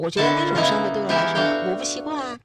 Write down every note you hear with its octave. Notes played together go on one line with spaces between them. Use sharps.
D3 D#3 E4 F#4 D5 A5
C#3 A#3 B3 D#4 E4
E3 B3 G4 G#4 A#4 E5
A3 D4 F#4 F5 G5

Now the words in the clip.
我觉得那种生活对我来说，我不习惯啊。